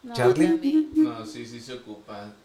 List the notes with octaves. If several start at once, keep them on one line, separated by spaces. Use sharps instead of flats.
F#4
D#4
E4
C#4
D#4
D#4